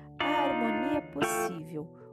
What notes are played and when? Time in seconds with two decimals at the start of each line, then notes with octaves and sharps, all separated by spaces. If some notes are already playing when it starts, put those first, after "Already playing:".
0.20 D4 D#4 F4 D5
1.22 A3 F4 A4 G5 C#6